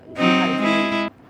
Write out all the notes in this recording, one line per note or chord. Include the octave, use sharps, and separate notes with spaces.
F#3 C4 D#4
G#3 E4